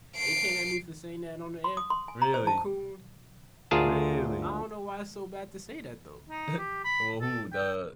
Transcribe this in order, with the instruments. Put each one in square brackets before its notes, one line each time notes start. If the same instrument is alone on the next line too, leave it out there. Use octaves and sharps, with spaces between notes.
[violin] C7 D7
[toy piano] C6
D#6
C6
G#5
A#5
C5
A5
[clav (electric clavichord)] D2 F4 G#4 A#4 A5
[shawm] D#4
G4
B5
A4
G5